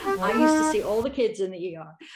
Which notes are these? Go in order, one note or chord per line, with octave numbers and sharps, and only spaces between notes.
G4
F#3
A4
D#4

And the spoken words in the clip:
I used to see all the kids in the ER.